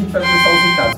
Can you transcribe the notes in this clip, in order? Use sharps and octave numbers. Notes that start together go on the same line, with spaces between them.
G5 C6